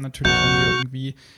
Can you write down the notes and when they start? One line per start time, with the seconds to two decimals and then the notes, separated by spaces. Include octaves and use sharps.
0.25 A#1 F2 F#4 C#6 F6 G6